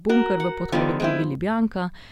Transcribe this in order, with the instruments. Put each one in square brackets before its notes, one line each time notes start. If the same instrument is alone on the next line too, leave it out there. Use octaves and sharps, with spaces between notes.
[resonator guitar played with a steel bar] F#4 A#4
[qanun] F#5
[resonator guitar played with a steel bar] D3 D#3 [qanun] F3 B3 G4
[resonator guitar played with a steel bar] G#3 C4 E4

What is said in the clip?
Bunker v podhodu pri Vili Bjanka.